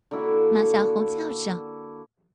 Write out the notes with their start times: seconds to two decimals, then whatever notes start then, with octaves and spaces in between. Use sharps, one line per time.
0.11 D3 A#3 E4 F#4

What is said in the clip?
马小红叫着。